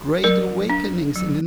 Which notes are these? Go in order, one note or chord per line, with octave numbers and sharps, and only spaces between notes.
F#3 A#4
D4
F#3